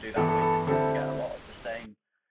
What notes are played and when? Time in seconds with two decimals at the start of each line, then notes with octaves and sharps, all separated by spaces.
0.16 G2 E3 B3 A4
0.29 A4
0.42 A4
0.67 D3 G3 C4 E4 A4